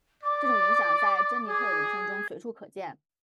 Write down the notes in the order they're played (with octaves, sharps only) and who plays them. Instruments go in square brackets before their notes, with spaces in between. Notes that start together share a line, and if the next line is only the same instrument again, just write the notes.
[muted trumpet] D5 [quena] D6
[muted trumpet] G#4